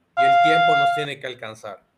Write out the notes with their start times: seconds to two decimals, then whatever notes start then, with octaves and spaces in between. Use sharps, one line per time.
0.18 F5